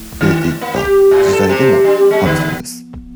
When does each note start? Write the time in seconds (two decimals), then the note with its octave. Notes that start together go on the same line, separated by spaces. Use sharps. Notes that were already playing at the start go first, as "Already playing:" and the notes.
0.21 D#3
0.61 A#3
0.76 G4
1.11 A2
1.32 A4
1.49 C3
1.84 G3
2.11 G#3
2.26 D3